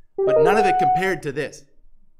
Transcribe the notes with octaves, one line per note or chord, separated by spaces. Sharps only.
G4
D#5
A#4
G#4
F#5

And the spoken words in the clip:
but none of it compared to this.